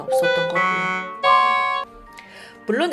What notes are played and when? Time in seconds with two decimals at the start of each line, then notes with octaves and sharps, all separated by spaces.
0.08 C5 G5
0.23 B4
0.55 F#3 C#6 B6
1.24 C#5 F#5 C6 D6